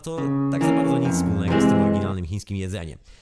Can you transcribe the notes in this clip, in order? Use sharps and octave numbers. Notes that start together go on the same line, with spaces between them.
C#3
E3 A#3 C#4
F2
C3 E3 G#3 C4